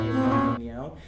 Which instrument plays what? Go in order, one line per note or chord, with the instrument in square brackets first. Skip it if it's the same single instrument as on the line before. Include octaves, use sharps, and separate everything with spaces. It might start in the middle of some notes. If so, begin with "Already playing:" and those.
Already playing: [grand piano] A2
[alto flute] C4
[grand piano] B2
[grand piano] A#2 [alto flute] C#4